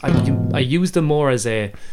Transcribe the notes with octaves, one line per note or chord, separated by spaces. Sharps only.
G#2 B2 E3 F3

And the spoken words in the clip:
I you, I use them more as a